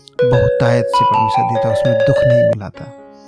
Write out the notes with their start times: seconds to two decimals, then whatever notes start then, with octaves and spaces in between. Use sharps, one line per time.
0.19 B4
0.33 C#5
0.64 C#5
0.94 B5
1.14 A5
1.34 G5
1.55 C#5
1.70 D5
1.85 C#5
2.00 C#5
2.16 D5
2.30 D5